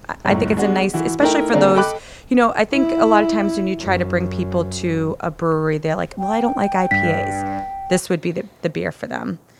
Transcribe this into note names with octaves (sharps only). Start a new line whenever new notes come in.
G1 C#2 F#2 A2
G#3 B3 D4 F#4
E3 E4 F#4
A3 D#4 E4 A#4 G5
D3 A#3 C4 G#4 A#4 D5
A4 D#5 G5 B5 D6 F#6
E4
F#2
G5
G2 B6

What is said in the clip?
I think it's a nice, especially for those, you know. I think a lot of times when you try to bring people to a brewery, they're like, "Well, I don't like IPAs." This would be the, the beer for them.